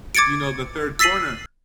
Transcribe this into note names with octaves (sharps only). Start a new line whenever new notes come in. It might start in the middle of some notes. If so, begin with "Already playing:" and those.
D6 G#6 A6 C#7 D7
E6 A6 B6 C7 D#7 F#7